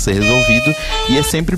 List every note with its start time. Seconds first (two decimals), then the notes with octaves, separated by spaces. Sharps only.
0.19 D#5
0.87 A4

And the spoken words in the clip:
ser resolvido e é sempre